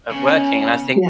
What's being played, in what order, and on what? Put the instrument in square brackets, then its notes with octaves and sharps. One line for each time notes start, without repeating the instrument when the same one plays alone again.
[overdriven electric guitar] C#3 [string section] B3 G#5 C#7 [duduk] C#4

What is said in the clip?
of working. And I think yeah.